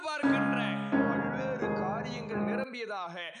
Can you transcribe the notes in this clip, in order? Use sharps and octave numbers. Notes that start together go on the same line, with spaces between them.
C#2 C#3 G#3 C#4
F1 D#2 D#3 G#3 C#4
F1 D#2 D#3 G#3 G#4
A#1 A#2 G#3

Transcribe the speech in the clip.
பார்க்கின்ற பல்வேறு காரியங்கள் நிரம்பியதாக